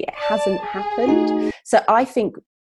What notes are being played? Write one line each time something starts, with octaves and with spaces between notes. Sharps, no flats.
D5 A5
G#4
A3 D#4 F#4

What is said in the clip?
It hasn't happened. So i think